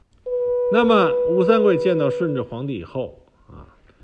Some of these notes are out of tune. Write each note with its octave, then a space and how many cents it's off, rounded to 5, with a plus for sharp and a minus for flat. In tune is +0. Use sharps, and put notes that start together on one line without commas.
B4 -10